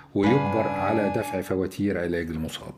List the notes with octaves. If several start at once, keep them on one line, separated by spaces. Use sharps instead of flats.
G2 C#3 D4 B4 F5 G#5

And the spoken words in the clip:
ويجبر على دفع فواتير علاج المصاب.